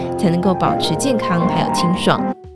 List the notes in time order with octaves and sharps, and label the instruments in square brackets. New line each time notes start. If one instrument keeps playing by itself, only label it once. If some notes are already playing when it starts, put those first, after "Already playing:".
Already playing: [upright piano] F2 C3 F3
G#5
G5
A#1 A#2 G#3 F5
A#4
C5
C6
C#6
G#1 G2 G3 A#3 C6
A#5
G#5
A#5
C6
G3 C4